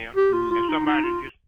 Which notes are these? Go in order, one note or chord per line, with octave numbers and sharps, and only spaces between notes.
G4
F4
F4
D#4
D#4
F4